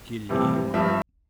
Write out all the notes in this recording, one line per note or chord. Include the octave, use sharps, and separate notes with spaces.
F2 C3 E3 G3
G2 F3 E5